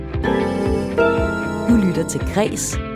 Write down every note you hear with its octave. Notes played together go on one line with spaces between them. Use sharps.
C3 G3 A#3 C4 A4 B4 G#5
G#3 E4 A#4 E5 A5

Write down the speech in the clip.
Du lytter til Græs